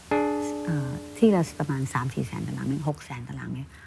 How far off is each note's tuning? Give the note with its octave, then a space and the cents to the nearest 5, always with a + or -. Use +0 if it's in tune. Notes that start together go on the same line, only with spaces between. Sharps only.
D4 +0 G#4 +20